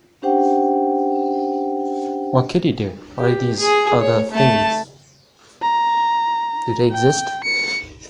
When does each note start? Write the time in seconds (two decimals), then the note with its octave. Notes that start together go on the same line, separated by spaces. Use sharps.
0.22 C#4 D4 G4 C5 F#5 G5
3.17 G4
3.59 G#4
4.00 C#5
4.31 A3 A5
5.62 A#5
6.92 G5
7.44 C#7